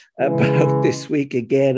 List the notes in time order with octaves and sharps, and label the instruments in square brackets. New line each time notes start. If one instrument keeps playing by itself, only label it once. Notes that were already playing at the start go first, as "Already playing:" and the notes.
[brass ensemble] C#3 E3 G#3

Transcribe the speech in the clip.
about this week again.